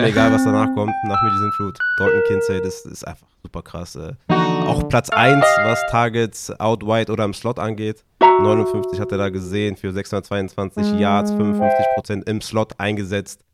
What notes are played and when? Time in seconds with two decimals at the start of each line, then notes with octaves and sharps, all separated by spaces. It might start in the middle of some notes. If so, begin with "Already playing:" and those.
0.17 C4
0.88 G5
1.14 E6
1.80 F#6
2.06 A#4
4.30 D3 E3 F3 A#3 D#4 F#4
5.12 A3 F5
5.41 G4 D#5
8.21 F#4 E5 A#5
10.76 G#3
11.60 C5 E5 G5